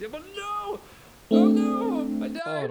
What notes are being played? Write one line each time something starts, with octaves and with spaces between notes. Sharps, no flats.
A3 C4 D4